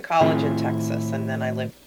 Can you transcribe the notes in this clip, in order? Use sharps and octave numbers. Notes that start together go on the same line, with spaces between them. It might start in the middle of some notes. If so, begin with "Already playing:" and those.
A2 D#3 C4 E4 F4 G#4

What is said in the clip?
college in Texas and then I lived